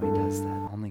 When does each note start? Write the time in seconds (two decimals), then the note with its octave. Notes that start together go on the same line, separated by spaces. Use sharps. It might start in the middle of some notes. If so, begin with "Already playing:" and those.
0.02 G2 A4